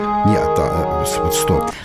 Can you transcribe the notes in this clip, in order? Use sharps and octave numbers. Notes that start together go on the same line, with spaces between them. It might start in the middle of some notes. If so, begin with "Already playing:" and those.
Already playing: G#3 G#4
D#3
F#3
D#3
A#3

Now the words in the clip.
Нет, а, стоп.